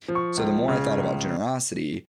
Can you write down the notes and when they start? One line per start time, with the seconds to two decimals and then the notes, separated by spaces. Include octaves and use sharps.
0.08 F3
0.15 C#6
0.37 C#2
0.68 C#3
0.97 C#2